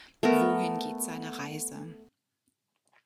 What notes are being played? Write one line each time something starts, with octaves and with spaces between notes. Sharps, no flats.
A3 B3 A#4